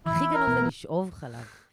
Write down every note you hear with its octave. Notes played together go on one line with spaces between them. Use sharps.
E3 E4
A#4
B2 B3